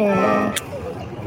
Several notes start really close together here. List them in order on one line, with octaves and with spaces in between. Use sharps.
A4 E5 C4 D#5 G4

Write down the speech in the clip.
Euh,